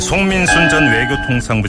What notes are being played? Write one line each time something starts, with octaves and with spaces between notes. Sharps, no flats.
D4 E5 F#5 G#5 G6 F#7